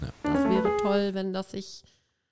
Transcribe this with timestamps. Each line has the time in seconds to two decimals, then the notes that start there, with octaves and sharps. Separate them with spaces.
0.24 D4
0.35 C#4
0.45 A3
0.55 B4
0.65 G#4